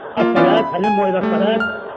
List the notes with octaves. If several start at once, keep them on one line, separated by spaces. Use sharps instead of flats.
A#3 F4
E3 B3 C#4 F4 D5
B5
G#5
G3 A3
F6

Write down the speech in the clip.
الصلاة هلموا إلى الصلاة